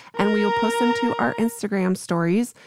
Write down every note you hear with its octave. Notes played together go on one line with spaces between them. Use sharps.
A#4 A#5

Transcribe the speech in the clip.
and we will post them to our Instagram stories.